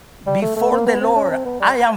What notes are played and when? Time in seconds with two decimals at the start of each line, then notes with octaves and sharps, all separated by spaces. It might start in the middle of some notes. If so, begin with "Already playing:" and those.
0.27 G3
0.42 A3
0.56 A3
0.71 A#3
0.86 B3
1.01 C4
1.16 C#4
1.30 C4
1.45 B3
1.60 G3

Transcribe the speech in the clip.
before the Lord, I am